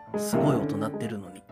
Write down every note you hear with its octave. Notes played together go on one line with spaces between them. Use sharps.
G#3
A1 G2 C3 A#3 D#5 F5
D3 C#4
G#3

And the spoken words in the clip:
すごい音鳴ってるのに。